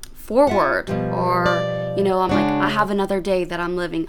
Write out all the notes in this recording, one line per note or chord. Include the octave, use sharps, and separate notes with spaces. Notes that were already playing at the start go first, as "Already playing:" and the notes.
F4 E5 F#5
B2 F3 G3
D5
C#3 G#3 D4 F#4 C#5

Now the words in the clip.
forward, or you know, I'm like, I have another day that I'm living.